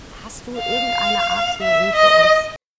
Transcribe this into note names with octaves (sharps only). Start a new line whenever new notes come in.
F5
E5
D#5